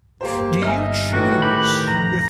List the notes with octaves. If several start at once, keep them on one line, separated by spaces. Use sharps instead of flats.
G1 A#3 G4 C5
D#4 D#5 E5 G#5 F6
A2 D#3 E3 F#4
G4 B5 F#6
A1 F2 A#5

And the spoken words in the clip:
Do you choose, if